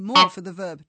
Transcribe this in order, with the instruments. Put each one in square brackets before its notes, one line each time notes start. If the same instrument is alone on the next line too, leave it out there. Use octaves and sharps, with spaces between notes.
[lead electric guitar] F#3